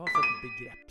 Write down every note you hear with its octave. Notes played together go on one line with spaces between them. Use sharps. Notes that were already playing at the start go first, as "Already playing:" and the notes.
B6
D6
D#7